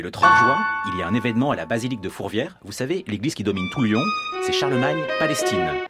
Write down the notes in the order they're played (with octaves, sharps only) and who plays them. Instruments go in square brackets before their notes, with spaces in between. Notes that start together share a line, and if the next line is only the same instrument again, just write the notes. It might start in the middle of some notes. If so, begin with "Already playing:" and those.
[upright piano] A5 C#6 F#6
[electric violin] D6
D#6
F#4
C5
D#5
F#4